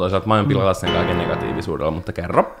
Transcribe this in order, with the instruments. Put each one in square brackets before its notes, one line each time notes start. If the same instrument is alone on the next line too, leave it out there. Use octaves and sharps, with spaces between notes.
[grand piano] E1 F3 G#3 F#7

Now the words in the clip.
Toisaalta mä Mm. oon pilata sen kaiken negatiivisuudella, mutta kerro.